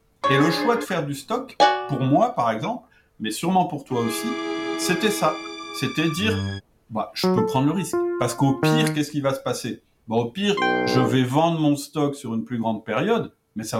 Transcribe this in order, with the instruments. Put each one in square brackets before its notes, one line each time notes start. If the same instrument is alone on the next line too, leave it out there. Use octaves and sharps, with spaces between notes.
[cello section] D4 G#4 C5 [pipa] C#5
[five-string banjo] F#4 D5 G#5
[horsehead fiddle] E4 G#4 [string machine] D6
[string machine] G2 G#6
[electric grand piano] F#3
A4
F4
D#3
[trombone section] B1 [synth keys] G5 C6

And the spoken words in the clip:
Et le choix de faire du stock, pour moi par exemple, mais sûrement pour toi aussi, c'était ça. C'était dire, bah, je peux prendre le risque. Parce qu'au pire, qu'est-ce qui va se passer? Bah, Au pire, je vais vendre mon stock sur une plus grande période, mais ça